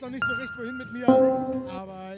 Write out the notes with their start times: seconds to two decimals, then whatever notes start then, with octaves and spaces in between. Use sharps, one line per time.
0.22 F6
1.08 C4